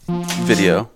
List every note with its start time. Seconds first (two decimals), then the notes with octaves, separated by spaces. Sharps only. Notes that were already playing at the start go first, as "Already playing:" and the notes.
0.08 F3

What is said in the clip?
video.